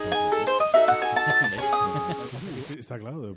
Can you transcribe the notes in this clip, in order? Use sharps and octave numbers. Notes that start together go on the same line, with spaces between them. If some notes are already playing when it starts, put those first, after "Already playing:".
Already playing: D#4 G#4
G#5
A4
C5
D#5
D#4 F#4 A4 E5
F#5
G#5
A5
A5
A5
C#4 G#4 G#5
D#6